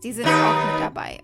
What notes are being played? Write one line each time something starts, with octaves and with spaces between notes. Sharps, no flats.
D#2 D#4 B4